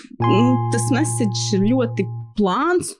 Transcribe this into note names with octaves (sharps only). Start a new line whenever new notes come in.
A#2 G#5 C6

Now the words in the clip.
nu, tas message ir ļoti plāns.